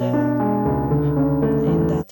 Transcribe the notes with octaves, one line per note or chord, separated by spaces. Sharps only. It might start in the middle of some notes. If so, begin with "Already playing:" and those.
Already playing: B2
D4
G#3
C#2
D3
C#4
A3
E2